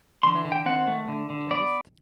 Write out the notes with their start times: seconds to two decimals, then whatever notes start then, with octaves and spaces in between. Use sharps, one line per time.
0.23 D3 C6
0.45 D3
0.52 G5
0.66 C4 F#5
0.87 A3
1.08 D3
1.30 D3
1.51 B3 D5